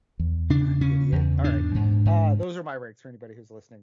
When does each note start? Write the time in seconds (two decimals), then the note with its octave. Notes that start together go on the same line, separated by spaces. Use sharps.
0.19 E2
0.50 C#3 D4
0.81 C#3 C#4
1.12 E2
1.44 G#2 D4
1.75 G#2
2.05 G#2